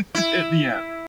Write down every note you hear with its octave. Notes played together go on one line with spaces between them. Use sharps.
E4